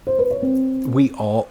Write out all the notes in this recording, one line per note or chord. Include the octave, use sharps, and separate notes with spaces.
C5
B4
C#5
C4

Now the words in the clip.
we all.